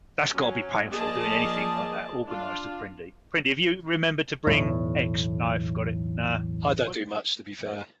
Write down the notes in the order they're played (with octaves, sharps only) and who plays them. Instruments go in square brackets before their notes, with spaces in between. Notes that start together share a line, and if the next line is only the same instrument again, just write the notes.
[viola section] F#3 C#4
F3 A#3 G#4 D5 D#5 A5
D4 F4
[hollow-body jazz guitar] B1 E2 A2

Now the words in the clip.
that's got to be painful doing anything like that organised with Prindy. Prindy, have you remembered to bring X? No, I forgot it. No. I don't do much to be fair.